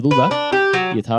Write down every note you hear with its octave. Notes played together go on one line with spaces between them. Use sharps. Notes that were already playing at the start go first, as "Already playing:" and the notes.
B4
D4
G4
F#3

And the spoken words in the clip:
dudas y estaba